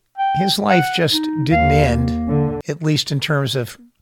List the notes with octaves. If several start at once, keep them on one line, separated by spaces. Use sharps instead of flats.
G5
F#5
D#4
D#2 F5
A#3
D3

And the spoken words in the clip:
his life just didn't end, at least in terms of